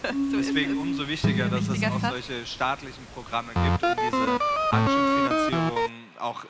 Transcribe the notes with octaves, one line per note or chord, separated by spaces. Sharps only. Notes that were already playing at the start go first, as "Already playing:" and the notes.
C#4
A2 E3 G3 G#3
F2
F4
A4
C4
B3
D5
D#5
A2
C#4
D#4
E3
A#4